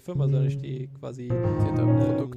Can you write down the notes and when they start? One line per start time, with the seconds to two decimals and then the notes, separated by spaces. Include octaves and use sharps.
0.15 C#3
1.30 A#2 F3
1.44 G#2 D#3
1.59 G#2 D#4
1.73 A#2 D#4
1.88 C#4